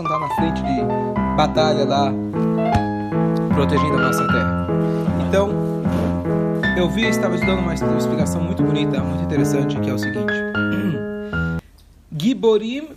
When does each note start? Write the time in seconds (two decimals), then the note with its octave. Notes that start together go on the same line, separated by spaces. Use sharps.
0.05 D6
0.14 C6
0.22 B5
0.30 A5
0.38 C2 G#5
0.64 F5
0.78 B2 G#3
0.90 A5
1.16 C2 B5
1.55 B2 G#3
1.94 G#2
2.33 E3 A3
2.58 E5
2.65 F5
2.72 G#2 G#5
3.12 E3 A3
3.51 F2 B5
3.77 C6
3.90 E3 G#3
3.98 F6
4.03 E6
4.18 E6
4.29 F2 F6
4.68 E3 G#3
5.08 F2
5.46 E3 G#3
5.85 F2
6.25 E3 G#3
6.63 C2 A6
7.02 B2 A3 B6
7.42 C2 C7
7.81 B2 A3
8.20 F2
8.59 D3 G#3
8.98 F2
9.37 D3 G#3
9.76 G#2
10.03 A6
10.15 G#3
10.28 G#6
10.54 G#2 F6
10.93 G#3
11.32 E2 F6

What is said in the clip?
não está na frente de batalha lá, protegendo a nossa terra. Então, eu vi, estava estudando uma explicação muito bonita, muito interessante, que é o seguinte. Giborim